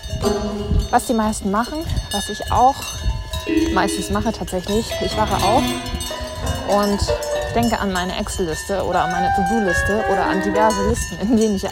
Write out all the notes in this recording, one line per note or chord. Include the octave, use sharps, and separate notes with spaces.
G#3 E4 G4 C5
D#4 E4 G#4
E5
G#2
B2
F4
B3
D#5 B5
A#3 C4
F#3 A#5
E4
A#4 B4 D5 A5 A#5
F#4 D5
F#5
G5
C#5
G4
D#4
B4